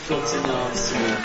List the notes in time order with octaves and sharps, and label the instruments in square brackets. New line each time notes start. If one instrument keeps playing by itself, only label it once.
[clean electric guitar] A#2 D3 [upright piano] A#3
[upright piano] F3
D4
G3
[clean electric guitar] A2 C3 [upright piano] A3